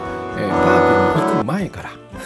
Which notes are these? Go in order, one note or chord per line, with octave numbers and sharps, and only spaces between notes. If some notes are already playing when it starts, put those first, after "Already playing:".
Already playing: F#2 E3 B3 F#4
F#2 E3 B3 D4
D3 F#3 A3 E4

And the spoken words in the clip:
えー、パーティーに行く前から